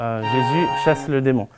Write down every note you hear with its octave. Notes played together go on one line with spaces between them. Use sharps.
C#3 G5 A#5